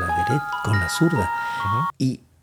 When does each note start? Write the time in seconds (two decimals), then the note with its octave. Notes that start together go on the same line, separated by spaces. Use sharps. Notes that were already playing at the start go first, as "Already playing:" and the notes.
Already playing: D#6 G#6
0.09 G#5
0.30 F6
0.53 B5
0.74 F6 A#6
0.95 B5
1.16 A#5
1.38 F6
1.60 C#6